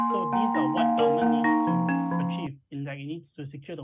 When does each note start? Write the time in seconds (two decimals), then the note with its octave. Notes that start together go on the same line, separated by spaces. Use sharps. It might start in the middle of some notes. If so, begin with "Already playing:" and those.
Already playing: A#3 G#5 C6
0.10 A#4
0.32 A#3 G5 A#5
0.55 D#4
0.77 A#3 F5 G#5
0.99 A#4 F5 G#5
1.22 A#3 G5 A#5
1.44 D#4 A#5 C#6
1.67 F3
1.89 C#4
2.11 F3